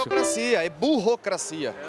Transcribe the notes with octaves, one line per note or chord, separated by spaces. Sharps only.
G4
E4
D5